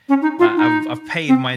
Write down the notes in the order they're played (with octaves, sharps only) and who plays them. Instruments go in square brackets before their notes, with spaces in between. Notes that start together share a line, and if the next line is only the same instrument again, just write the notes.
[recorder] C#4
D#4
F4
D#4
C4